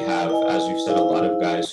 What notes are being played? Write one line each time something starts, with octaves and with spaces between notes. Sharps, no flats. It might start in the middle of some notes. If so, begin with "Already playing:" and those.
Already playing: E4 A#4 D5 G5 A#5
E4 B4 D#5 G#5
D#4 E4 G#4 C5 F5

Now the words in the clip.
have, as you've said, a lot of guys